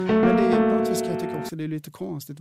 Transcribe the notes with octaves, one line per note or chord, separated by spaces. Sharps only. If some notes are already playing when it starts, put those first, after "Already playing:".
Already playing: F#3
A3
A#3
A3